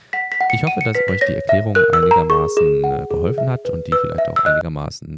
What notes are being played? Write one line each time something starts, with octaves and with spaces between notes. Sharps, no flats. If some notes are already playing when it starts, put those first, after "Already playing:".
F#5 B6
B6
F#5
C#7
F#5 D#7
C#7
B4 B6
B6
C#5 A#6
E5
A#4 F#6
E6
A#4
A#5
G#4 C#6
G#4
F#5
G#4
E5
B4
B4 E6
E5
E6
D#5 F#6